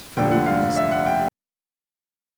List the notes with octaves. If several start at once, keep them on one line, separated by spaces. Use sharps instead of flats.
F1 D#2 D3 F3 G5
F#5
F5
E5
F#5
G5